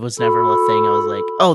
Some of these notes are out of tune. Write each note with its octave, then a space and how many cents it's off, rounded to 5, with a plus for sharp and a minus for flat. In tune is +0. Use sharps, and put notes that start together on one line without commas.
F#4 -40 A4 +0 B5 +0